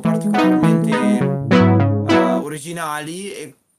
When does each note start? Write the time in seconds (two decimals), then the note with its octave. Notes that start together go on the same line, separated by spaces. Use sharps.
0.05 E3 A3
0.24 G#3
0.34 B3 D#4
0.44 F#3
0.63 E3 A3
0.82 A3
0.92 B3 D#4
1.02 G#3
1.21 C#3 F#3
1.41 A2
1.51 F#3 B3 E4
1.60 G#2
1.79 C#3
2.09 F#3 B3 E4